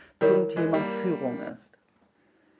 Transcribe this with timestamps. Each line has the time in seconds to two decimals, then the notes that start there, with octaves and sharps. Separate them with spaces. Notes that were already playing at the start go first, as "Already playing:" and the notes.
0.21 D#3 G3 E4 A#4 C#5
0.56 E3 G#3
0.74 G3 A#3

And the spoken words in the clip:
zum Thema Führung ist.